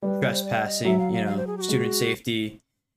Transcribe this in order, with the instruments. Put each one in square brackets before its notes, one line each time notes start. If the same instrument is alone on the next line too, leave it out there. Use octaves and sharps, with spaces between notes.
[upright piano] G3 [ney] B4
[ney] C#5
C5
D5
D#5
[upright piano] F#3 [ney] E5
[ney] F5
F5
F5
C5
G#4
G4
F#4
[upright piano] G#3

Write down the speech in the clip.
trespassing, you know, student safety,